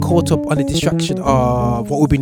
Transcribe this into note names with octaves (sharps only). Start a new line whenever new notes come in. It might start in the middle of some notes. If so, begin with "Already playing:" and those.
Already playing: F#2 D3
C#4
D4
C#4
E3
D3
E3
F#3
C#2 B2 A3
G#3